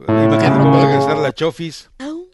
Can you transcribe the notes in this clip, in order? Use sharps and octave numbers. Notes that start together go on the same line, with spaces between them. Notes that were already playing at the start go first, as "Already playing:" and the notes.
A2
C#3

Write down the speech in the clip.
imagínate cómo va a regresar la Chofis.